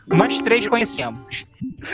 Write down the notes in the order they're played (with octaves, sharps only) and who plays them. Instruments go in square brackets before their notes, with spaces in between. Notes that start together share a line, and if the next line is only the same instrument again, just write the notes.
[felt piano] C#4 F4 G4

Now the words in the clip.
nós três conhecemos.